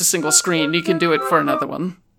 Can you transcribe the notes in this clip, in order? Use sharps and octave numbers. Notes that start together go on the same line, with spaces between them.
F#4 F6
A#4 C#5
E4
E6
G4 C5 E6
D#6
D#4 D6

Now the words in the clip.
a single screen. You can do it for another one.